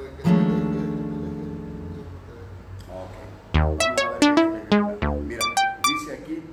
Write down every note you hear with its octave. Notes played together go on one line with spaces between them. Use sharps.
D#3 F3 G#3 A3 C#4 D4
D#2
E5
C#5
D4
E4
G#3
D2
D6
G5
D6